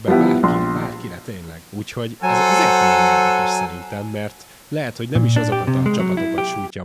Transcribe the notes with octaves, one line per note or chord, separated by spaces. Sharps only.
F3 G3 B3 E4 G4
A#1 C6
F#3 A4 C5 F#5 G#5
A#2
D4
G4
C3
G#3
F#3
E4
G4